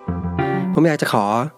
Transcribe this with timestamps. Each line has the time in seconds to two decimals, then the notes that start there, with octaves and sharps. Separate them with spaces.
0.08 F2
0.24 F2
0.39 C#3 F4 G4
0.53 F#3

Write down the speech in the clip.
ผมอยากจะขอ